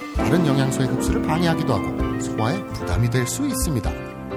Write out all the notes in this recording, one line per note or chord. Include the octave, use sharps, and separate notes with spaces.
A2 C3 F#3 A3 E4